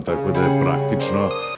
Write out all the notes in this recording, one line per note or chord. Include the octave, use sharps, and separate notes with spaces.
C#3
G3 G#4 F#5
A#3 D4 C5
D#6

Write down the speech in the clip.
tako da je praktično